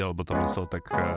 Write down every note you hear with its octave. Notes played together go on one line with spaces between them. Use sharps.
C#2 C#3 G#3 B3 B4
C#3 G#3 B3 G#4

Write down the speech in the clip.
alebo to myslel tak